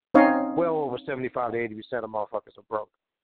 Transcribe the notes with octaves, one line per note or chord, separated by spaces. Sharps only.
C4 C#4 D#4 C#5 D#5 F5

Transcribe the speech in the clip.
well over 75 to 80 percent of motherfuckers are broke.